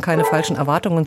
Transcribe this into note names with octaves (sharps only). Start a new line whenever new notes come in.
A4 A#4 C#5 G5 B5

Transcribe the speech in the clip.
keine falschen Erwartungen